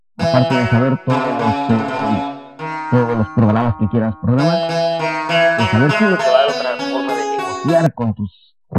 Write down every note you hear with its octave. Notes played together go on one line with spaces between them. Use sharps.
E3
F#3
C#3
B2
C#3
C#3
B2
C#3
B2
C#3
D#3
E3
E3
D#3
E3
F#3
G#3
A3
B3
C#4
G#4
F#4
E4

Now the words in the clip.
aparte de saber todos los, eh, todos los programas que quieras programar, el saber chino te va a dar otra forma de negociar con tus